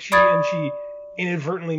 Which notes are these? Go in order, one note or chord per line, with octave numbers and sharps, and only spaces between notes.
D5 B5 C#6 D#6 G#6 A6